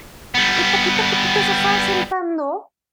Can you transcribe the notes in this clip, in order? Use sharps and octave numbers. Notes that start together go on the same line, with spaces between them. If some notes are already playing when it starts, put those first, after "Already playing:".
G3 B3